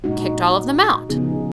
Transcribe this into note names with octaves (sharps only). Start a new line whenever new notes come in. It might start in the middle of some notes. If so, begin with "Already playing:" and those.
A#2 G#3 D#4 F#4
C#3 F3 B3 D#4 G#4